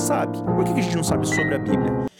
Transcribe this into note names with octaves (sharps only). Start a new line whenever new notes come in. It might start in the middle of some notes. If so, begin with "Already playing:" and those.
Already playing: A2 F3 A#3 D4
A#1 A#2 F3 G#3
G#1 G#2 D#3 G3
B6
A#6
C#2 B2 G#3 C4